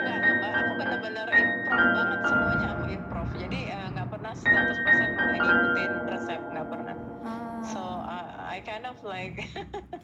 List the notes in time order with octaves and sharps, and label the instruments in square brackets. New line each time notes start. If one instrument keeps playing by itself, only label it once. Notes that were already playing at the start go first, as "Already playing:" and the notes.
Already playing: [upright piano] G6 A#6
A#6
G6
G6
A#6
F6
G6
F6
A#6
G6
A#6
G6
F6
G6